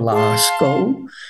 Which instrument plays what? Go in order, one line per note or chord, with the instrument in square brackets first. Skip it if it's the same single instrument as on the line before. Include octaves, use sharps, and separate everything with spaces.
[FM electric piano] G#4 [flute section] F5 A5 C6